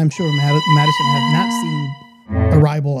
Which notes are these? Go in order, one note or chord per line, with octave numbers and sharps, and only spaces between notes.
B5
A#3
F2 A2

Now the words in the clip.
I'm sure Mad- Madison have not seen Arrival